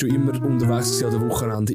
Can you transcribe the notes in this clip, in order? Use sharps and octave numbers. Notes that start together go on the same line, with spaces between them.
B2 E4
D#4
D#4
E4
A#2 F4
F#4
G4
G#4
A4